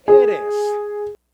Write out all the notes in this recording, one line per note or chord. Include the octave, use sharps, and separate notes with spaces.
G#4